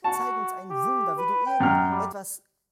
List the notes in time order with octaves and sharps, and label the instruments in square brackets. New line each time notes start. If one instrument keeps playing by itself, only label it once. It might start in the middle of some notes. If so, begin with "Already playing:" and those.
[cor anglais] F#4 [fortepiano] A5
[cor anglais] G4
B4
G5
[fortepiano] F#2 F6
[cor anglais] G3